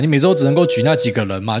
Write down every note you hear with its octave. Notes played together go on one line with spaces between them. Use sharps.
B4